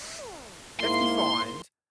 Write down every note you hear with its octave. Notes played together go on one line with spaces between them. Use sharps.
G#2 A#3 E4 C6